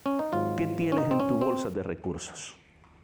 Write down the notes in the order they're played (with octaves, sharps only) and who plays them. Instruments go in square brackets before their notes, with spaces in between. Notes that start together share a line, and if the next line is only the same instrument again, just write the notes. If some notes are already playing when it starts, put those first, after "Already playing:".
[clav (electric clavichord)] C#4
D#4
G#1 G#2 F#3 F4
C#4
D#4
C4
C#4
C4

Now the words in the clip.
¿qué tienes en tu bolsa de recursos?